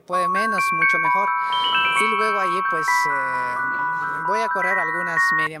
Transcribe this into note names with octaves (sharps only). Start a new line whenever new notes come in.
C#6
G6
C#6 D7
G6 C#7
B5
E6 G6
B5 G7
F#7
E6 G6 E7
D7
C#6 C#7
E6 G6
C#6
E6 G6
B5 B6
D6 F#6
B5
D6 F#6
B5
E6 G6
B5
E6 G6
B6
C#6 A#6
F#6
C#6 A#6